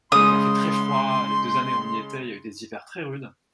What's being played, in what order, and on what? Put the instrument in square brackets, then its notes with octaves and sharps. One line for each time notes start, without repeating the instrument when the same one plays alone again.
[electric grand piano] C#3 G#3 [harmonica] C6 [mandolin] D#6